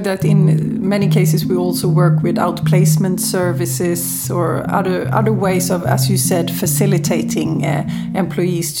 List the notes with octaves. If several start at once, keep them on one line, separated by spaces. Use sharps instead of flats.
D#3
A3 C4
D#3
A3 C4
D#3
A3 C4
D#3
A3 C4
C3
F3 C4
C3
F3 C4
C3
F3 C4
C3
F3 C4
D3
F3 A#3
D3
F3 A#3
D3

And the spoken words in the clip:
that in many cases we also work with outplacement services or other other ways of, as you said, facilitating uh, employees